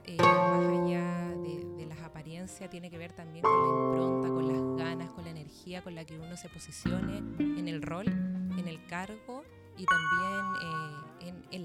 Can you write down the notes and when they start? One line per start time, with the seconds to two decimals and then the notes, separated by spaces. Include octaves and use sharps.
0.19 F3 C#5
3.43 C3 A4 C6 C#6
6.85 B1
7.02 A1
7.40 D4
8.07 F#3
9.88 C#6 F#6